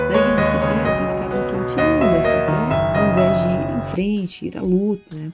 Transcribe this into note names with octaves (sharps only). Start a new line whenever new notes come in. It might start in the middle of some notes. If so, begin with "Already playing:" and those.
Already playing: D#2 B4
G#3 C#5
D#2 D#5
C#3 C#5
B1 D#5
F#3
B3
B2
D#2 D#5
F#3 E5
A#3 D#5
D#3
F#1 E5
C#3 D#5
E5